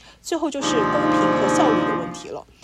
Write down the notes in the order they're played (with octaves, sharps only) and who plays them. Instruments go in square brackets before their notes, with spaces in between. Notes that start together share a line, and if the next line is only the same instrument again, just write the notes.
[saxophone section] D#2 G#2 C3 F3 D4 D#4